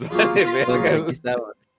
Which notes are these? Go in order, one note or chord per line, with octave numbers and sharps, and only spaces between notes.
C#3 F#3 A#3 C#4 F4
F4
C#3 F#3 A#3 C#4